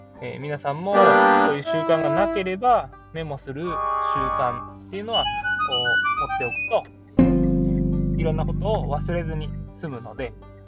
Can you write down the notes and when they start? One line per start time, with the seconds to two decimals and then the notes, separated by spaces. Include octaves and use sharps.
0.93 G3 A#3 B3 D4 G4
1.66 E4
3.64 G3 G#3 G#4 D#5 C#6 D6
5.13 F#7
5.24 G#5
5.43 F#6
5.59 D#6
5.71 F#7
5.84 F#6
6.04 D6
6.16 D#6
6.28 G5
6.40 E7
6.55 D#7
7.19 G1 F3 C4